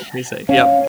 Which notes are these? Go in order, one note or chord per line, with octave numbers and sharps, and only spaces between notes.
C#4 F5